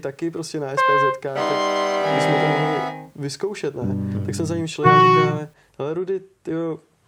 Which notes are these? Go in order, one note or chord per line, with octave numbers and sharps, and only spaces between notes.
C5
G3 B3 D#4 E5 C6
D#3 C4 G#5
G2 B2
B2 D#3 F3 F#4